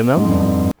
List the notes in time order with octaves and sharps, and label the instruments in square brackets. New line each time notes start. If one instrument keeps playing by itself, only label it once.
[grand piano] G#2
F2
G2
F2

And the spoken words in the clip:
menn.